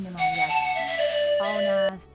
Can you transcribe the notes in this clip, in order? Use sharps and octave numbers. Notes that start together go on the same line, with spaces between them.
F#5
F#5
A5
F#5
E5
E5
D5
D5
E5
D5